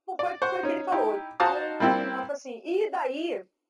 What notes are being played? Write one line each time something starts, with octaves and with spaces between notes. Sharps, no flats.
D5
C5 F#5 C#6
C#4 D#4
D#4 E4 G4
F#4 C5 F5 A5 A#5 D#6
G3 A#3 C4 E4 G4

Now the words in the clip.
foi, foi o que ele falou. Então, eu falei assim, e daí